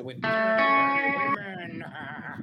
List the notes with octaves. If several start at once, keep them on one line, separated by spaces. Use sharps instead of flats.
A3
C#4